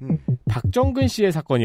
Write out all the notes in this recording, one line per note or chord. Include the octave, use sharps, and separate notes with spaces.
D#3
B2
G#2
F#2
E2
F#2